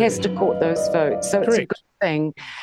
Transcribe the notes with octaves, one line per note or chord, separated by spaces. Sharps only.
F#2 D#3 F#3 B4
F5
B4 D#5
D5
B4 D#5
D5 F5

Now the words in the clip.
he has to court those votes. So Correct. it's a good thing.